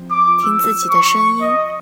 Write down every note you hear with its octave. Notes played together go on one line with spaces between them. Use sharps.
D6
E6
C#6
D#5